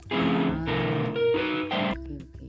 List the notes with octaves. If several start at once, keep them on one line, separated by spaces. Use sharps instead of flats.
F3 A3 C4 C#4 E4 G#4
E2 B2 D3 A3 D4 A#4
A#4
D#4 F#4 G#4 B4
A2 G3 D4 C5 E5 G5